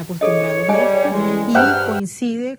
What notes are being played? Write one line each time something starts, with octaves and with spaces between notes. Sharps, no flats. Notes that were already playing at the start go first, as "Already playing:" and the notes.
G#4 A4 C#5 D#5
G3 G#4 D#5 G#5
A1 G#3
G2 B4 C5 E5 F#5 G5 A#5 F6